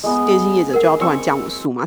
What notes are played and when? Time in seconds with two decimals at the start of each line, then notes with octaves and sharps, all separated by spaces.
0.03 G#3 B3
0.73 A#4 F#5
1.01 C4 C#6 E6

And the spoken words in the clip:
电信业者就要突然降我速吗？